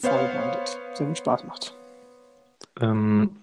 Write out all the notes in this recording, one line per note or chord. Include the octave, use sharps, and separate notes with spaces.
B3 C5 C#5 F5